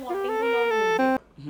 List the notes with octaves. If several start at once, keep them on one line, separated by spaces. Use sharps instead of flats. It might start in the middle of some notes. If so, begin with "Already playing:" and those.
F4
G4
A4
A#4
A4
C4